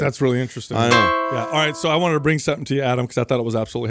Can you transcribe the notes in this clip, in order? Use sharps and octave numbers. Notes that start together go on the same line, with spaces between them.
E4 C5 C#6